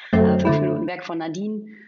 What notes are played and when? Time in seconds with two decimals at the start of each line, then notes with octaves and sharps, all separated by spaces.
0.13 F#2 D3 F#3 A3 C4
0.45 D3 A3 E4